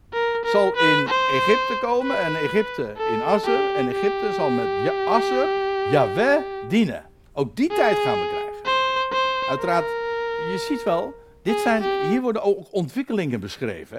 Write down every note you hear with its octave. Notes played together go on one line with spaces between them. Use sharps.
A#4
A#4
B4
C5
B4
A4
G4
G4
G#4
C5
C5
A#4
G#4
G4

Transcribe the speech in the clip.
zal in Egypte komen en Egypte in Assur. En Egypte zal met ja Assur Yahweh dienen. Ook die tijd gaan we krijgen. Uiteraard, je ziet wel, dit zijn, hier worden ook ontwikkelingen beschreven.